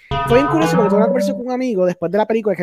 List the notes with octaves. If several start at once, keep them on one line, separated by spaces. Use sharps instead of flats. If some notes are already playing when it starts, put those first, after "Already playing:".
C#3
C#3
D3
E3
F#3
G3
F#3
G3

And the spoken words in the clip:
fue bien curioso porque tuve una conversación con un amigo después de la película que